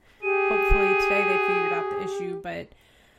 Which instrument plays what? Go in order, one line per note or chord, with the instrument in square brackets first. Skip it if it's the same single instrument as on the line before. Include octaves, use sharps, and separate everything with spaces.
[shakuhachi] G4 [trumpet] G#4 [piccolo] D#7